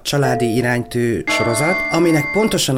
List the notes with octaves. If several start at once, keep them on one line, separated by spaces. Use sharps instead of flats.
A4 F5
A3 D4 D#4 D#5 C7